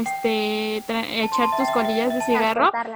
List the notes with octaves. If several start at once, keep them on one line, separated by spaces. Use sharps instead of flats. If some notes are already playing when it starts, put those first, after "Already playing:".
G5
A5
C6
A5
E5
G5
E5
G5
E5
E5
A5
A5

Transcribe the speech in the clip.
este, echar tus colillas de cigarro.